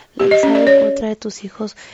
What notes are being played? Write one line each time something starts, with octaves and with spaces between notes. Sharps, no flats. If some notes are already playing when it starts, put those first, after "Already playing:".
G4
D#5
C#4
D5
C#5